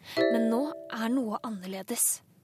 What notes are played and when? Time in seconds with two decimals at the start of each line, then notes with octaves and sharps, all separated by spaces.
0.17 E4 G4 C5 D5 E5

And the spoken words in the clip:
Men nå er noe annerledes.